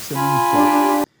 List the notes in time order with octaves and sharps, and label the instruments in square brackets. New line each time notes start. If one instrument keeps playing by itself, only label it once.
[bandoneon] F4 G#5 B5
[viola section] D4 G4